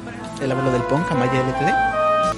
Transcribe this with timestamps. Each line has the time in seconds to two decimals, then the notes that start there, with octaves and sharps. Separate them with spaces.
0.18 A3
0.50 F4
0.79 B4
1.14 C4
1.54 G5
1.92 D#5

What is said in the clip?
El abuelo del punk, Amaya LTD.